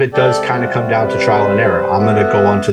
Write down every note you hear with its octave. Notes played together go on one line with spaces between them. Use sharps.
C3 G#3 A4 D5 G5
G3 F4 F#4
B4
C5
B3 F#4 A4 E5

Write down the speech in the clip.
it does kind of come down to trial and error. I'm going to go onto